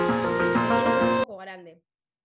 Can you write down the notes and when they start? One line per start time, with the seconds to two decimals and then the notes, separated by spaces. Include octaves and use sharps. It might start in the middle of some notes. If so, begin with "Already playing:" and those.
Already playing: F3 G#4
0.08 A#2
0.24 F3 A#4
0.39 F3
0.55 A#2 C5
0.70 A#3
0.86 A#3
1.01 A#2